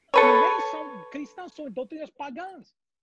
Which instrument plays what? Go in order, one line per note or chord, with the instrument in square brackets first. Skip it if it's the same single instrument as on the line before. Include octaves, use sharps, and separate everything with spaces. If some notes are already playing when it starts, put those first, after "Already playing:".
[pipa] A4 B4 C#5